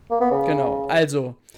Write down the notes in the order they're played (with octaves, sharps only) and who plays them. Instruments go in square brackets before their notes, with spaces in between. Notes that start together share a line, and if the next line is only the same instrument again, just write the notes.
[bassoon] A#3
B3
C#3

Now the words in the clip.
Genau, also